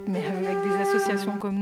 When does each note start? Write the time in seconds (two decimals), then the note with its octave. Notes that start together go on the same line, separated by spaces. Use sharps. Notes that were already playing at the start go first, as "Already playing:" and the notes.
Already playing: G3
0.14 A4
0.24 G4
0.33 F#4
0.42 G4
1.06 G3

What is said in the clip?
mais avec des associations comme